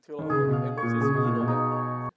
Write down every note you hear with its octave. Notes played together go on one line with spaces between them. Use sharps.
D#3
C#3 G#4
C#3
B2
F5
C#5
A#2
C#3 G#4
B2
A#2 F5
B2
D#4
C#5